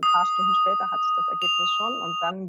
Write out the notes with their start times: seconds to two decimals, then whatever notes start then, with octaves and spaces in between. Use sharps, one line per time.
0.03 D#6
1.42 F7